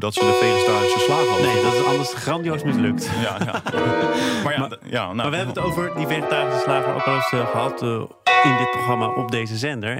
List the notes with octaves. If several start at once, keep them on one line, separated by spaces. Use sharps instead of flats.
F#4 B4
B4 F5 A6
F2 D#3 A#3 A4 A#6
D#3 E3 G#3 A#3 B3 D4
A#4 A5
E2 A#3 D#4 B4 D5
D2 C3 E3 B5
D5
B3 D4 F4 G#4
F#4 A4 D#5 E5 G5
E5 F#5 B5 C#6 D6 E6
C4 F4 G#4 A#4 C#5 D#5
F#4 B4